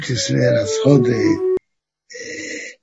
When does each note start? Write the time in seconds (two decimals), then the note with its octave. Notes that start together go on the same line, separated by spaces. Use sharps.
0.16 C#5
0.40 D5
0.62 A4
0.86 F#4
1.10 F#4
1.22 E4
1.34 F#4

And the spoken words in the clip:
числе расходы э,